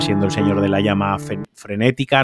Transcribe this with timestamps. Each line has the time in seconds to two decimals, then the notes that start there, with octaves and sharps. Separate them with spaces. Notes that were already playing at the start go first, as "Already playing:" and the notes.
Already playing: D3 E3
0.39 D3